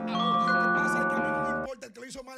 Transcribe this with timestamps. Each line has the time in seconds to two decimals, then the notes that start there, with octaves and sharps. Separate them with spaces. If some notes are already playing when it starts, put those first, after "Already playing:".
Already playing: F2 A3 D4
0.13 F3 C#6
0.20 D6
0.33 F3
0.48 F#6
0.54 F2
0.75 D#2
0.95 D#2
1.16 D#2
1.38 D3